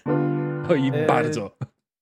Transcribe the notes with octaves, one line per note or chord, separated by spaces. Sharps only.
D3 G3 B3 D4 F4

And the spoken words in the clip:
No i e, bardzo.